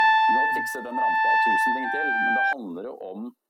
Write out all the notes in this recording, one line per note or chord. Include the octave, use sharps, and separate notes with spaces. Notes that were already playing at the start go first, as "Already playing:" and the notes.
Already playing: A5
A5
G5